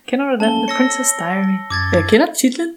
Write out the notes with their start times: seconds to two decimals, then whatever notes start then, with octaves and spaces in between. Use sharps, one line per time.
0.40 A#3 C#4 A4 A5 G7
0.68 C#5 E6 A#6 C#7
1.70 F#2 D6 G#6 A6